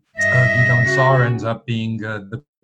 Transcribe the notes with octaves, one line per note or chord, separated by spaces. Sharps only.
G2 D#5 E5 A#6
C#3 F#4